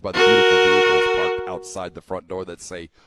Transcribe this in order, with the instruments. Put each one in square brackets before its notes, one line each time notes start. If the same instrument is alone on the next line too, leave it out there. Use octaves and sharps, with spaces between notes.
[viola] F#4 A#4